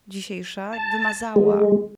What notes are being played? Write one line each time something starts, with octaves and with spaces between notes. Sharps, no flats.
A5
G#3